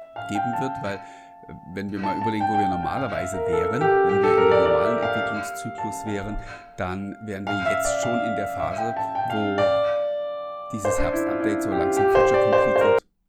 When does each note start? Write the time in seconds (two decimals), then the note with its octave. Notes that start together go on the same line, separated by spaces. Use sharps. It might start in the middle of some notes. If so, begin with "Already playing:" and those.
Already playing: E5
0.16 F5
0.35 G5
0.53 A5
2.03 A5
2.21 A5
2.40 G5
2.54 G5
2.69 F5
2.83 G5
2.97 F5
3.15 E5
3.34 A#4
3.46 A#4
3.53 A4
3.81 G4
4.09 G4
4.23 A4
4.38 A#4
4.51 D5
4.65 D5
4.84 E5
5.03 F5
5.78 A5
6.07 F5
7.47 F5
7.66 E5
7.85 D5
8.03 F5
8.59 E5
8.78 G5
8.96 A5
9.15 G5
9.30 F5
9.58 D5
10.85 C5
10.98 D4
11.12 E4
11.26 F4
11.40 E4
11.72 G4
11.78 F4
11.97 G4
12.15 C5
12.34 D5
12.53 C5
12.76 C5
12.81 A#4